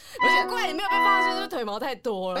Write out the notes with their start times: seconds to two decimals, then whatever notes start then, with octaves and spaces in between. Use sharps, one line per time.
0.20 B3 F#4 B5
0.88 B3 E4 B5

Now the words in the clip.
难怪你没有被放上去，就是腿毛太多了。